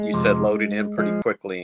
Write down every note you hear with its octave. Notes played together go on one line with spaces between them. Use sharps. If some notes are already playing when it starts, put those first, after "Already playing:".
Already playing: G#3
F2 C3 F3
F3 G#3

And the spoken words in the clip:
you said, loading in pretty quickly